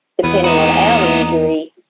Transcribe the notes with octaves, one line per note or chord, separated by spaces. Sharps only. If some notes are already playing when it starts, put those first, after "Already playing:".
E2 B3
G#2 A#3 D#4 F#5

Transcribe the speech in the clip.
depending on our injury,